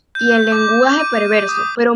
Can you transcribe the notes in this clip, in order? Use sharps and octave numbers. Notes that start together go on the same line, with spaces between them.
G6
D6
D#7
D#6